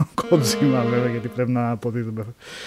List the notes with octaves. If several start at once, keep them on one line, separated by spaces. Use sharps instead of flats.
A#3
A3
G#3 A#3